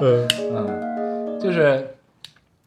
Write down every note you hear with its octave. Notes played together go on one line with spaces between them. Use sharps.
D#4 D#5
A#3
G#4 D5
A#3 D#5
D#4 F#5
A#3 F5
G#4 D#5
A#3
D#4 D5
A#3 D#5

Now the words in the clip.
嗯嗯，就是